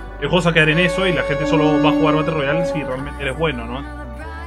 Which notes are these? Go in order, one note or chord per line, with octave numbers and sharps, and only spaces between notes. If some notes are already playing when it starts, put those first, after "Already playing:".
C#5
D4
C#4